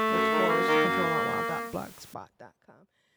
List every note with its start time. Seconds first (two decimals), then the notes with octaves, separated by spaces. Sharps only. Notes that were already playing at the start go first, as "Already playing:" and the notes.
Already playing: A3
0.10 F#2
0.29 D#3
0.48 F#2 A#3
0.67 D#3
0.88 F#2